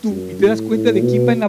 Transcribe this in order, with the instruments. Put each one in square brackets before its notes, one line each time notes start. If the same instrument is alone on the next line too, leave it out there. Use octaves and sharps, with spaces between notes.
[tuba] F#2
A2
A2
B2